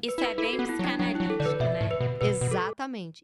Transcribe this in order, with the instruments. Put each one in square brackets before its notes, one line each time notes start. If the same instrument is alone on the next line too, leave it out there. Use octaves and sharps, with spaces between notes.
[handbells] B4
[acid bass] E4
[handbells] B4
[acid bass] E4 [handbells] A4
[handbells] F#4
[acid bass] B3
[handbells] E4
[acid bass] F#3
[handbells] D4
[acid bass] F#3 [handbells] D4
[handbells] E4
[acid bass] F#3
[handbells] A4
[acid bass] D3 [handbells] D5
[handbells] B4
[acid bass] B2 [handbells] E5
[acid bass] A2
[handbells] B4
[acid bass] B2
[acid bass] B2 [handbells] B4
[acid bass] B2
[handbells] A4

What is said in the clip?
Isso é bem psicanalítico, né? Exatamente.